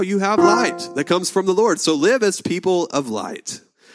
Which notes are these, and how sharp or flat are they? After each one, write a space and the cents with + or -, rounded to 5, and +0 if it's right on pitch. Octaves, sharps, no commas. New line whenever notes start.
F4 -15